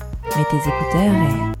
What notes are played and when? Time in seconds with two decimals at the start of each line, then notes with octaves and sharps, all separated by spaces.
0.25 A#4 D5
0.62 G4 C5
1.06 A2 E4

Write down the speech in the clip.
Mets tes écouteurs et